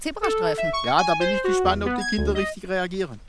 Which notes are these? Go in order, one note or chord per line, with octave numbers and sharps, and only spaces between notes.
A4
E5
C#6
G#5
C5
F#4
E2
B3
G#6
D2
D#5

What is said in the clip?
Zebrastreifen. Ja, da bin ich gespannt, ob die Kinder richtig reagieren.